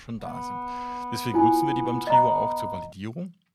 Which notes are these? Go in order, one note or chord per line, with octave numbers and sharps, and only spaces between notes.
B3
E4 F4 G#5
D#5 A#5